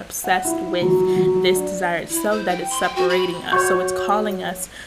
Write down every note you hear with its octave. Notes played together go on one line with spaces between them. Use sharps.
F#5
E4
F#3
F#3
D4
E4
C5
G5
C6
G5
F#4
B5
F#4 C#5 C#6 G6